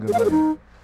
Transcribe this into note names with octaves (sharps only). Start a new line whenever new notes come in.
G#4
F5
A#4
G#4
D#4